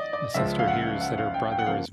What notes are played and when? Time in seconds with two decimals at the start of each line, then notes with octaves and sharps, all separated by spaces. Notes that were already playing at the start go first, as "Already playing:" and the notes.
Already playing: D5 D#5
0.13 D5
0.34 C#2 C#3 F3 G#3 E5
0.59 F5
0.68 F#5
1.01 F#5
1.18 F5
1.34 G5
1.51 G5
1.59 F#5
1.66 C#3 F3 A#3 F5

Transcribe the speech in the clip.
A sister hears that her brother is